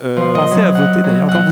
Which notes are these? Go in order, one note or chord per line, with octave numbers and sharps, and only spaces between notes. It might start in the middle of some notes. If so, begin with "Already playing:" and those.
F3
D#5
F#3
F#5
F#3
F#5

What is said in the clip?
euh, Pensez à voter d'ailleurs. quand bientôt.